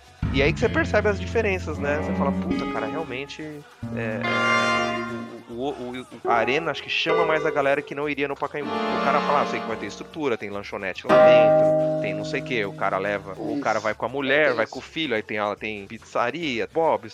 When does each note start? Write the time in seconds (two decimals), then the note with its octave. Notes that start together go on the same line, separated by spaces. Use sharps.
0.22 G#1 D2
0.61 F2 A2
1.77 F#2 G3
2.51 C#4 G#4
3.83 A#2
4.24 F4 G4 D#5 F5
6.25 F#4 G#4
7.09 G4 A4 B4
8.63 F#3 A3 A#3 D4 F4 G#4
11.09 D#3 C4 G4